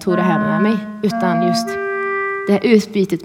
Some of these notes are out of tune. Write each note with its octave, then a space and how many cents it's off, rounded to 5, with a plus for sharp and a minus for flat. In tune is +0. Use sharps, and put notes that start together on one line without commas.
G#3 +30
A#3 -30
G4 +5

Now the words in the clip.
tog det här med mig, utan just det här utbytet